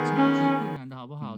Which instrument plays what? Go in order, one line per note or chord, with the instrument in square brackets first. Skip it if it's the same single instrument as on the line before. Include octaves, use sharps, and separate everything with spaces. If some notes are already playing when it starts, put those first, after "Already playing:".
Already playing: [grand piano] D#3 B3 G#4
[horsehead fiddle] C#4